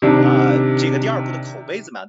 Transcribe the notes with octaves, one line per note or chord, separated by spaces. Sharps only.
C3 D#3 D4